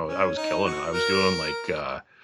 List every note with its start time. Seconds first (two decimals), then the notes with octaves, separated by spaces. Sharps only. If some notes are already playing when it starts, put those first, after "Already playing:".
0.09 C#4
0.37 D#4
0.64 F#4
0.91 A#4